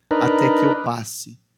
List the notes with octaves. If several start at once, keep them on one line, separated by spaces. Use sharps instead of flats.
D4 D#4 A#4 B4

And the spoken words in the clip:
até que eu passe.